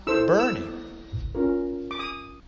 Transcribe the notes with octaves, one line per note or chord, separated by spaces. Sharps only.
E4 A4 C5 E6
E6
C#4 F4 A#4
D6
D#6